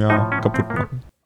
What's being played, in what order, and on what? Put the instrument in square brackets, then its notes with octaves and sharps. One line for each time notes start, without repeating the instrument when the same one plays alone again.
[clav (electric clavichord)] A2 F3 D#4
C#4
C4
A#3
B3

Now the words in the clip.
ja kaputt machen.